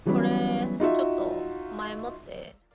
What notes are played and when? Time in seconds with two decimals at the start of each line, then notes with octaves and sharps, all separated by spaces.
0.06 E3 F#3 G3 B3 C#4 E4
0.80 D#4 F4 F#4 E5